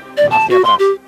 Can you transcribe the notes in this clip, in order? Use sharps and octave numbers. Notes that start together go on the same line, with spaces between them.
D5
A5
F#4
C6
G4